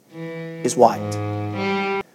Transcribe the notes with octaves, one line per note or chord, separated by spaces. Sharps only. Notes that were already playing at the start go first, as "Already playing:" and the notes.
E3
G#2
G3